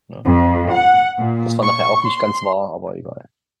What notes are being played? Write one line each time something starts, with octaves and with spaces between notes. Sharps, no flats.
F2
F#5
A#2
C#6
C6